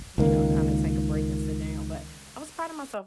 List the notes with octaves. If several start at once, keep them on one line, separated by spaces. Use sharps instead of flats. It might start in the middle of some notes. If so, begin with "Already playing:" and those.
C#2 D#3 A#3